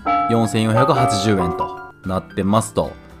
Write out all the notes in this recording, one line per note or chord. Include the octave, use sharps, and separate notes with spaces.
C#4 D4 A#4 F5 G#5 E6
C#5 G5 A5 D#6
C#4 G4 A#4 F5 G#5 D6
F#4 F#5 B5 D6
B5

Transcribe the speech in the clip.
4480円と なってますと。